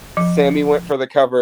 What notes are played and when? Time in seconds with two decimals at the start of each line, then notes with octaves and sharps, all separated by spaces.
0.17 F3